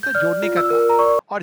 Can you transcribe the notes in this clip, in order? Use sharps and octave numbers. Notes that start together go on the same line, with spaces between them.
G6
D5 F6
F4
E6
A#4
A#5
D5 C#6